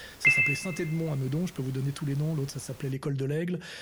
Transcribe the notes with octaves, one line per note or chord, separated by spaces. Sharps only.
C7 E7